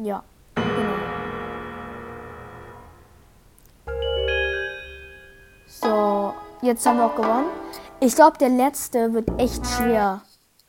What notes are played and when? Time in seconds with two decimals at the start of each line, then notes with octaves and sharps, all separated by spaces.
0.56 E1 A#1 A#2 G#3 B3 F#7
3.87 C#2 A#4 C5 G#5 F6
4.02 C5 D5 F#7
4.17 G4 D5
4.28 G#6 D#7 G7
4.53 G6
5.83 E4 G#4
6.86 D4 A5 B5
7.23 G3 E4
9.27 A#1
9.63 B3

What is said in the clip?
ja, genau. So, jetzt haben wir auch gewonnen. Ich glaube, der letzte wird echt schwer.